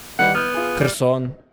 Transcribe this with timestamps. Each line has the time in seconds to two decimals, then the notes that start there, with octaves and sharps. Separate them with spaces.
0.19 D#3 G3 B4 F#5
0.35 B3 F6 G6
0.54 F4 G#4
0.80 G3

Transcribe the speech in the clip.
Херсон.